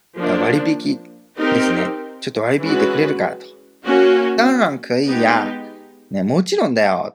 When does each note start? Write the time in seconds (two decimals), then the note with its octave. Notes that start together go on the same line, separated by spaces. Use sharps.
0.16 F3 A#3 D4
1.38 C4 D#4 G4 A#4
2.60 E3 G#3 C#4 F#4 B4
3.84 A#3 C#4 F#4
5.06 G#3 B3 D#4 G4